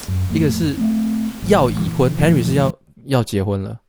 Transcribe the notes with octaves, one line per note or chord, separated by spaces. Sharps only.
F#2
F2 A2 A3 A#3
A3 B3 C4
A1
A#2 E3
E2 A2 D#3 F3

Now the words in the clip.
一个是 要已婚，Henry 是要要结婚了。